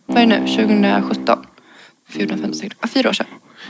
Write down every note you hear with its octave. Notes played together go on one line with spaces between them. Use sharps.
C2
D#2